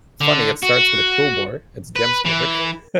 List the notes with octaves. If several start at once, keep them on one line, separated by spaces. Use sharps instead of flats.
D3
F#4
B4
E3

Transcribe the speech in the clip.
funny it starts with a Quilboar it's gem splitter.